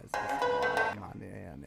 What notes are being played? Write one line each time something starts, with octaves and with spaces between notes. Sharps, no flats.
G#3
C#3
B4
A3
A3